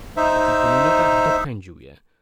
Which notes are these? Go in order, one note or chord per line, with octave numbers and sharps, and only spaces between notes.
D#4 C5 E5